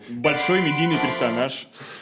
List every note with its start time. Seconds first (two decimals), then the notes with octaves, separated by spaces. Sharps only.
0.24 D5 F5 F#5 B5 C6 C7 D7
0.91 F3 A3 A#3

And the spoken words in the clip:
большой медийный персонаж,